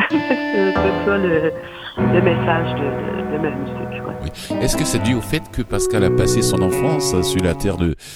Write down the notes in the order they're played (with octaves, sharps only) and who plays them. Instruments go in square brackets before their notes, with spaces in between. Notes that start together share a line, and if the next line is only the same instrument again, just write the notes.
[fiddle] D4 [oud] E4
[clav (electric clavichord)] E2 G3 [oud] F3
[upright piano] E1 B1 G#2 B2
[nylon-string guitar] G3 D#4
C4 E4
G2
[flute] F#4
[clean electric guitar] B1
C#3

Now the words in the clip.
c'est un peu ça le, le message de, de, de ma musique. ouais. Est-ce que c'est dû au fait que Pascal a passé son enfance sur la terre de,